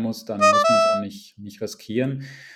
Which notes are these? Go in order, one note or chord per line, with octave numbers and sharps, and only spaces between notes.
D#5
D5
E5